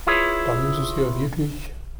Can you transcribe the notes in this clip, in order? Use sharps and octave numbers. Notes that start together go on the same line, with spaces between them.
E4 F4 G#4 B4 C#5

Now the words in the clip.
Da müssen sie ja wirklich